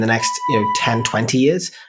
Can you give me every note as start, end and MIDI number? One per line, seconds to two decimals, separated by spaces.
0.17 1.12 83